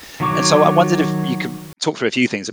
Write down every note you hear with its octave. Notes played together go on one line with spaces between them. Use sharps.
D#3 F#3 F#4 C#5 D6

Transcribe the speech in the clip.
And so I wondered if you could talk through a few things.